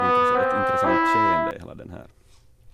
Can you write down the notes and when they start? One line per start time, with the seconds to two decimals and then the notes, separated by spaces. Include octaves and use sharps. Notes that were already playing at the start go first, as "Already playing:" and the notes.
Already playing: B3
0.35 C4
0.85 E4